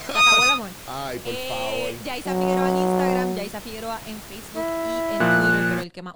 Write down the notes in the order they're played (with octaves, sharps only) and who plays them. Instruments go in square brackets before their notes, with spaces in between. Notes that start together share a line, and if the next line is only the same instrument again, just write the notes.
[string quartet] D#6
[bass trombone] F#3
[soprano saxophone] E4
[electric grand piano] A#2 F3 [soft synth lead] F#6